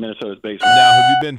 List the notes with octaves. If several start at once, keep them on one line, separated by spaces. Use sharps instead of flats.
F#5